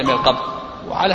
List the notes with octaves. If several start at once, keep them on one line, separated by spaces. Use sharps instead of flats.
G#5 C6 C#6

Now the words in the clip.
من القبض. وعلى